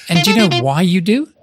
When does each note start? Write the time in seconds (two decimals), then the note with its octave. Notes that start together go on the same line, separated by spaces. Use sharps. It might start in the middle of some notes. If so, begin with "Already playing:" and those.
0.16 F4
0.27 A4
0.40 F4
0.52 F4